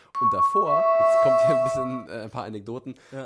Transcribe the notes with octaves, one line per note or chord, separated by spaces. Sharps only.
C#6
E5